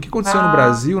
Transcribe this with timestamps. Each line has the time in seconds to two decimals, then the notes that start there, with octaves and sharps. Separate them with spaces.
0.26 G3
0.32 G#3